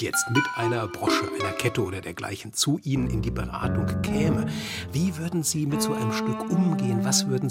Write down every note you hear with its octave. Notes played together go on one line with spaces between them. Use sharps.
G5 F6
B5 F#6 D7
F4 A5
C#4 D#4 E4 G4 C6
C#5 E5
B1
C#2 F#2
F1 G#3
G#2 D#3 G#3 A3
F2
A3
G3